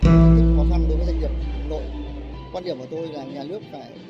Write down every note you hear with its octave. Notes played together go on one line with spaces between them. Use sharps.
A#1 E3